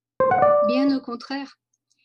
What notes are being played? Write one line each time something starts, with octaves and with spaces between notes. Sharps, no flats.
C5
F#5
D5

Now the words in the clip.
bien au contraire,